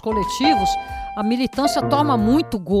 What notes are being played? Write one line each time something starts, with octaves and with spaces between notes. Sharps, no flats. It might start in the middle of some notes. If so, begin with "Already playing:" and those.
B5
G5
F5
A#2